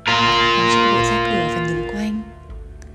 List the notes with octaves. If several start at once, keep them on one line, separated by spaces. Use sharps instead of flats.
F4 A#4